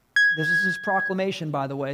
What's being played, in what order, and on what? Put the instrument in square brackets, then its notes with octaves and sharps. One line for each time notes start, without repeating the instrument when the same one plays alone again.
[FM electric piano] G#6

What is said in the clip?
This is his proclamation, by the way.